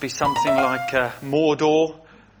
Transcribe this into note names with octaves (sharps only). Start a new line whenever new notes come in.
B5
A#5
E5
F5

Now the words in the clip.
be something like uh, Mordor,